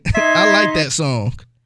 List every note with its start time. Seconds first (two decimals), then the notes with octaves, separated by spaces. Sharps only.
0.15 D#4 E5 C6 G#6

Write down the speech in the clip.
I like that song,